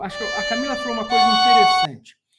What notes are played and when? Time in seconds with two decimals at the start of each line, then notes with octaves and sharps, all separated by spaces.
0.13 D5
1.11 F#5 C#6